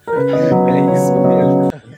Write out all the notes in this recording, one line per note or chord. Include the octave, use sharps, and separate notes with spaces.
A#4
C#3 B4
B3 D#5
C#5
F#3 B4
C#3
C#3 C#5
B3
C#5
F#3 D#5
C#3